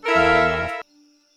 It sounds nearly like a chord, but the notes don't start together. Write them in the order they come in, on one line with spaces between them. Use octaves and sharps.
A4 A#4 E4 E5 F5